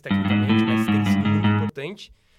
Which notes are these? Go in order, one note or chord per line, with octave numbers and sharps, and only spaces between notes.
G2
G2
G#2
A2
A2
G#2
G2
G#2
G#2